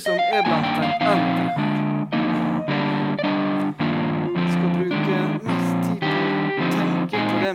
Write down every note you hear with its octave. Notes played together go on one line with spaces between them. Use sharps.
D#5
F5
G5
G2 D#3 A#3 D4 G#5
G5
F5
A#2 F3 C4 D#4 F5
D3 G#3 D4
F2 D3 G3 A#3 D#4 D#5
D3 G3 A#3 D4
D5
D3 G3 D4 D#5
G2 D#3 A#3 D4 F4
F2 D3 F3 C4
D#3 G#3 D4
A#2 F3 C4
D#3 G3 D4 G4
D3 F3 C4 D#4
A#2 G#3 C4 D#4 G#4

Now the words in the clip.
som er blant de eldre her, skal bruke mest tid på å tenke på det